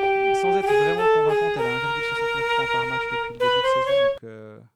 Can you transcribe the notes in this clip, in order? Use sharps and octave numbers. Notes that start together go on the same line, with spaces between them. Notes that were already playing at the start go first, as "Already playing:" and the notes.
Already playing: G4
G4
G#4
A4
G#4
A#4
B4
C5
C#5